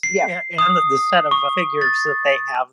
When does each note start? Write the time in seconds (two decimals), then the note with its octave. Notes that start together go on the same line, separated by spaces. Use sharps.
0.03 C7
0.58 D#6
1.31 C#6
1.81 A6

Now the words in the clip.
Yeah. and the, set of uh, figures that they have